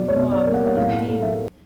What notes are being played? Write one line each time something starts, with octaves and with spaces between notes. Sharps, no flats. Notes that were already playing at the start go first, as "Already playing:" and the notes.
Already playing: B2 F#3 D5
C#5
B2
D5
A#3
F#5
F#5
A2 F5
A3
E5